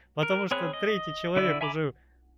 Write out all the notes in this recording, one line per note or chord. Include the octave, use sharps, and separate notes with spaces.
A#4
C4 G#4 C#5 B5 F#6
D#5
D3 E4 D5 E6
E5 G#5 A#5 B5 D6